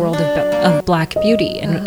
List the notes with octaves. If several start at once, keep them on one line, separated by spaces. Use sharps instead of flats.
D4
A#3